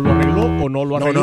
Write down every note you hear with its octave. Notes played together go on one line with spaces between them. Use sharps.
E2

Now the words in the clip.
lo arregló o no lo arregló.